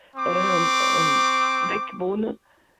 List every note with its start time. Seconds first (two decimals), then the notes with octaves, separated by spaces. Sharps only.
0.16 C4 C#6 D6